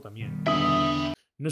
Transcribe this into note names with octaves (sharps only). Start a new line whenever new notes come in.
B2 D#3 G3
E2 D3 E5 G5 B5 D#6